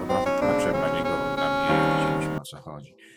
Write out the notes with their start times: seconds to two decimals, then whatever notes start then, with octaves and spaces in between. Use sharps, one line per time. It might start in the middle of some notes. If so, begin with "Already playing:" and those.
Already playing: F#3 B3 D#4
0.09 C4
0.26 C#4
0.41 C#2 B2 G#3 C4 D4
0.73 C#4
1.04 C#4
1.37 C#4
1.68 D#2 D#3 G3 C4